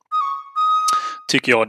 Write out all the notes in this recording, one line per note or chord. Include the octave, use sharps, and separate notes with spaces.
D#6
C#6
D#6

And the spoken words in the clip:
tycker jag.